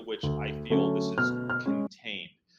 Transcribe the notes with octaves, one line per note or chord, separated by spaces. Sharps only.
D2
D3 F#3 A3 C#4
B2 F6
F6
G#3 C#4